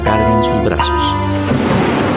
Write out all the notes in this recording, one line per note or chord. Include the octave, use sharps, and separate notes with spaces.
B3 B4 E5 B5
A#5 B5 D#6 G6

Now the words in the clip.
carga en sus brazos.